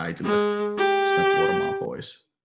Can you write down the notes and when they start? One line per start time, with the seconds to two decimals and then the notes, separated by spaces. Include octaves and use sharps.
0.24 G#3
0.78 G4